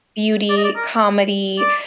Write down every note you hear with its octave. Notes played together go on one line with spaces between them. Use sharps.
D5
D#5
D5
A#4
D5